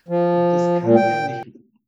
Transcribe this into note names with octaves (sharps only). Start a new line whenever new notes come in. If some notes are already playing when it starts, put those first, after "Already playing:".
F3
A#2
G5